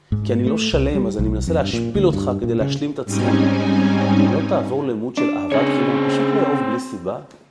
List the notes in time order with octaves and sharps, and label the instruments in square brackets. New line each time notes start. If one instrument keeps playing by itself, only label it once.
[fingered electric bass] G#2
A3
C2
G3
B1
F2
G2
A#2
D2
G2
A#2
C#3
[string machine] G#2 G3 C4 C#4 D#4 G#5
[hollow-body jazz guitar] D4
[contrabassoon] C#3 [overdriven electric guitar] C4 C#5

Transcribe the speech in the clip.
כי אני לא שלם, אז אני מנסה להשפיל אותך כדי להשלים את עצמי. אם לא תעבור למות של אהבת חינם, פשוט לאהוב בלי סיבה,